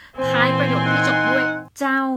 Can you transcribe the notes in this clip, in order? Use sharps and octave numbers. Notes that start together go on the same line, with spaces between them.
A#2 E3 C4 C5 G#5 C6
D#4 F#5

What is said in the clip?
ท้ายประโยคที่จบด้วยเจ้า